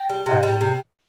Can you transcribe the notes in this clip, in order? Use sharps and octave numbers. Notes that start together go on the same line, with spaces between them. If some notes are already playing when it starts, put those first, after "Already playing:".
Already playing: G5
G3
C3
G3
C3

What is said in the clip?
um,